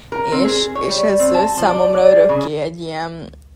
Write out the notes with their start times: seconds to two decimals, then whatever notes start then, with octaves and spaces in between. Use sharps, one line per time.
0.12 A#4
0.32 C4
0.44 G#4
0.75 C#5
0.89 G3
1.19 C4
1.34 A5
1.57 F3
1.69 D5
1.93 D5
2.12 G#4
2.29 C#3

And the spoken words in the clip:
és, és ez számomra örökké egy ilyen